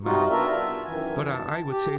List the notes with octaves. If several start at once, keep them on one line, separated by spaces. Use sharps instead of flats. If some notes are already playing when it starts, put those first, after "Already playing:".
C3 G3 D#4 F4 F#4
B3 D4 F4 A#4 E5
E5
F#2 D#3 E3 G#5
A5
G4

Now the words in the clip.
matter. But uh, I would say